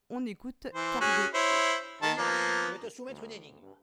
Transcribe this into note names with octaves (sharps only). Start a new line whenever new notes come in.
E3 C5
C#4 F#4 G#4
E4 C5 C#5
D#3 A5
F3 A#3 B3